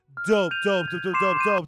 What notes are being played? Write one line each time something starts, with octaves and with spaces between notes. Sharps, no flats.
F6
G6 D#7 F7
G#6
C6 D6 C7 E7
C6 G6 D#7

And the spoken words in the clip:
Dope, dope, dope, dope, dope, dope,